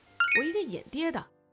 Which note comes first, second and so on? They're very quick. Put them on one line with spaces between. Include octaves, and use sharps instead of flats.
F6 F#6 C#7 D#7 A#6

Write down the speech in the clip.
我一个演爹的，